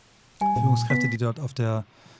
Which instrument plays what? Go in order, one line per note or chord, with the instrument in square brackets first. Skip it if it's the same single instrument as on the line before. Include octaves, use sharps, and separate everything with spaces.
[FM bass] G3 [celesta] G#5
[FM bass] A#2
[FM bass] B3 [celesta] B6